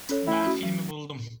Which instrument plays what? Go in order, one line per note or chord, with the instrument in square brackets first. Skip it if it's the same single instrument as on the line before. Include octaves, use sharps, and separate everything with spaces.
[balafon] C#4 A4 C#5
[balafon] A3 [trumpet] E4
[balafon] C#4 F#4
F#3